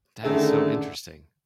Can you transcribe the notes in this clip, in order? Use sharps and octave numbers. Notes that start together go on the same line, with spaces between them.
D3 D#3 A3 C#4 G#4 E5